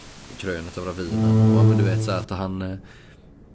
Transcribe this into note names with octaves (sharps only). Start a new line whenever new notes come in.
A2